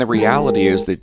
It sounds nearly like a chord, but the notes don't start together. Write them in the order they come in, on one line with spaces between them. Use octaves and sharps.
E4 G#3 G4 A#4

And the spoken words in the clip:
the reality is that